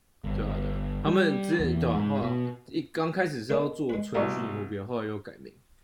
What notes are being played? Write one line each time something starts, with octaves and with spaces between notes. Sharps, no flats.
G1
G3
E2
G#2
B2
B2 D3 A#3
G#3 B4
C2 G2 B2 G3 A3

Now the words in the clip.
对啊对啊，他们之前对啊，后来一刚开始是要做纯虚拟货币，后来又改名，